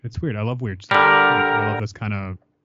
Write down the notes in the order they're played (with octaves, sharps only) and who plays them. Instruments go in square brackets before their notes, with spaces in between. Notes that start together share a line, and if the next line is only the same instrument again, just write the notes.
[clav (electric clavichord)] D3 G3 [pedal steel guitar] A#4